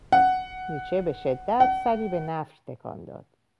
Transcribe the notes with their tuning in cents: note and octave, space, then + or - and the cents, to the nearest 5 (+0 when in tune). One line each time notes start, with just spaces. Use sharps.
F#5 +5
F#5 +35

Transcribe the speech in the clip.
نیچه به شدت سری به نفش تکان داد.